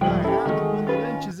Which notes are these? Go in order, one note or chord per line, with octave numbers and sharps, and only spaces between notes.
C#2 A2 F3 G3 G#3 E4 G5 F#7
C#4 E4 G4 A4 B5
D#3 G#3 A3 F#4
C#4 F4 B4